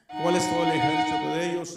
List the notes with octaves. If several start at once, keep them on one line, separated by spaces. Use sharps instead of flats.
D#4 F#5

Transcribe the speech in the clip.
¿Cuál es todo el ejército de ellos?